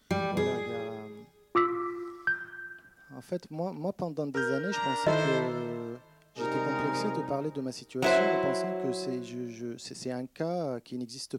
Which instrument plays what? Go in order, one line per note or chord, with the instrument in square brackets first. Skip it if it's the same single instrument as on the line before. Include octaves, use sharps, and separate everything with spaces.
[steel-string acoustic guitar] G3
G#4
[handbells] F4 D6 E6 B6
G6
[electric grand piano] A#4 F6 G6
[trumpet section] D4 A#5
[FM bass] D#3 [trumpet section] D4 C5 [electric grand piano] E4 A4 E5 [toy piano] D#5
[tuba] C3 [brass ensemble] G3 G#3 [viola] D#4 [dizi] A#4
[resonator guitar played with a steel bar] F#3 E4 C5